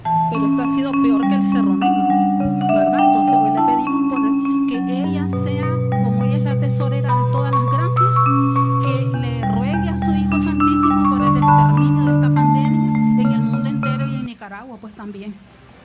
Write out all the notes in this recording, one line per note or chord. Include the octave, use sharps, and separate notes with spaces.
E3 A5
C#4
C#4
C#4
G3
C#4
D4 F#5
G3
C#3
F#5
D4 E5
D4 G5
C#3 G5
E4 A5
C#4
C#4
C#4
F#3
G2
B2
B2
G3
B2
B2
B2
B2 B5
B2
C#6
B2
B2 E6
C#6
C#4 D6
B2 C#6
C#3
E2
G3
E2
G3
D4
D4 E6
D6
G3
C#6
D3
C#6
A5
D3 B5
D4
D3
A3 A5
A3
A3
C#3
C#3
C#3